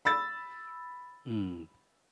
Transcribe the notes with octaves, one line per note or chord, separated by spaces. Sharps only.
B5 E6 A6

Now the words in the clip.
อืม